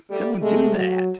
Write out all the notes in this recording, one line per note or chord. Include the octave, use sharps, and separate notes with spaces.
G3 A3
C3 G#3 A3
F#3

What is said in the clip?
don't do that.